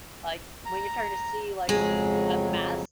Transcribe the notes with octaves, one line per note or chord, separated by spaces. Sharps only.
A#5
F2 C#3 F#3 G#3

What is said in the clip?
like when you're starting to see like a mass